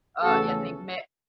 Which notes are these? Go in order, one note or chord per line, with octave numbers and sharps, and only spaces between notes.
E2 C#3 E3 A3 C#4 F#4 A4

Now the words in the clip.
Ja niin kuin me